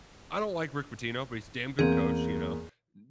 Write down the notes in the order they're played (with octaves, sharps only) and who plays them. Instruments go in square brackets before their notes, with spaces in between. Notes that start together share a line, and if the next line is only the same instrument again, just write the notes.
[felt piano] E2 A#3 [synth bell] C4 G#4